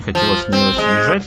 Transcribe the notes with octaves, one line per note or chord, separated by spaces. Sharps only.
F3
C4
G#3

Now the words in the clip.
хотелось с нее съезжать